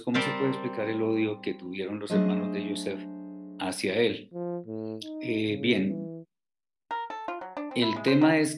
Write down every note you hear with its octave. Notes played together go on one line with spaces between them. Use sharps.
G3 C4 A#4 A5
F#3 A3 D4 G#4 C5 D#5
F3
A2
D#4
C#3
E3
A#4
A4
F4
F#3
D4
C4
E4
G#3
C5
F#3